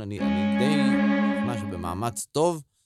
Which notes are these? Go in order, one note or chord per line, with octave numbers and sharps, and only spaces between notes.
G#3 C#4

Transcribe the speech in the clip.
אני, אני די משוכנע שבמאמץ טוב